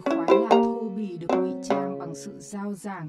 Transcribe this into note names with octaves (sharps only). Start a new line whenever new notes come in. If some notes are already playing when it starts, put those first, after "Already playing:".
C#4 E4
E4 G4 C5
A#3 G4 A#5
F#3 C4
C#3